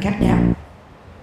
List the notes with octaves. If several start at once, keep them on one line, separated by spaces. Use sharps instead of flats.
A#1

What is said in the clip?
khác nhau.